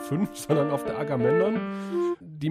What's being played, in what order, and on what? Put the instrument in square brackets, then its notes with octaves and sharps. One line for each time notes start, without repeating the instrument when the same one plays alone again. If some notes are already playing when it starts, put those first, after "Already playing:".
Already playing: [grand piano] D4 F4
A#3 D4
A3
[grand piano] A3 [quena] A4
[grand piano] A3
G3
[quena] F4